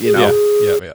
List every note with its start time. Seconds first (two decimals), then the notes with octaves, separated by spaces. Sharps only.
0.04 G#4
0.14 F#4
0.25 G#4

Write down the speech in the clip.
You know, Yeah. Yeah. Yeah.